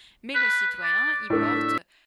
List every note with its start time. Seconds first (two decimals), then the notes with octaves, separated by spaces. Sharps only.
0.35 B4
0.83 D5
1.30 A2 A3 D4 E5